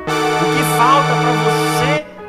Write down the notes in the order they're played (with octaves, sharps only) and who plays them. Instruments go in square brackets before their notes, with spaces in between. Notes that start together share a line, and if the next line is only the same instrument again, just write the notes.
[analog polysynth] D#3 A4 F#5 D6